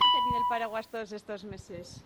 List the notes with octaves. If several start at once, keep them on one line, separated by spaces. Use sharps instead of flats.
B5